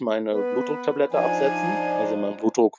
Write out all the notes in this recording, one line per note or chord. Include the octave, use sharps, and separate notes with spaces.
B3 B4
F3 D4 D#4 G#5